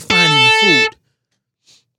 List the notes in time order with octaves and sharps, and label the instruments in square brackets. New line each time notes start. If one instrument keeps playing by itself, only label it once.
[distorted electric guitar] A4